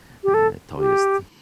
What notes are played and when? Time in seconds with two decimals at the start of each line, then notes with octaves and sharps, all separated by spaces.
0.24 G4
0.34 A4
0.77 G4